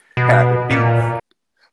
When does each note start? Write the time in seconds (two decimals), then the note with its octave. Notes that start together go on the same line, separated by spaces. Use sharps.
0.17 B2
0.71 A#2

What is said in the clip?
having beef."